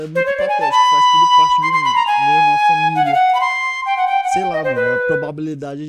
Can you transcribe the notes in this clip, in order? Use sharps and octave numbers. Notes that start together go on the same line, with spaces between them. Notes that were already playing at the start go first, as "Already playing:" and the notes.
C5
C#5
D5
G#5
A5
B5
C6
C6
B5
A#5
G#5
F#5
F5
F#5
B5
C6
G5
F#5
G5
F#5
G5
G5
D#5
C5
B4